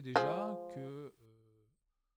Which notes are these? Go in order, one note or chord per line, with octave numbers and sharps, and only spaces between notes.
F3 G#3